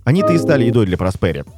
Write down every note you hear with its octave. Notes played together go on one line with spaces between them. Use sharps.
A2 G#3 C4 D#4 D#5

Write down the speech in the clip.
Они-то и стали едой для Проспери.